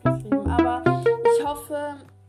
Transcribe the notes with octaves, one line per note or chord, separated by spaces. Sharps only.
C3 E4
C#4
E2
E4
C3 F4
A#4
A#4